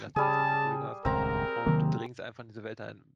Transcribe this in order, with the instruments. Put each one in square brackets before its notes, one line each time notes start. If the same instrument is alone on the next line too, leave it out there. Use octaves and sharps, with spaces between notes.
[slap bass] C#3 [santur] G3 G#4 [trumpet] A5
[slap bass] D#1 C#2 G2 [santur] C4 A#5 [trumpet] A#4
[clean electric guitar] D#2 [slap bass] C3 F#3 A#3